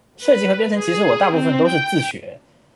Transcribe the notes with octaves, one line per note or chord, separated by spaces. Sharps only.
B4
G#4
C4
G5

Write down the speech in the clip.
设计和编程其实我大部分都是自学，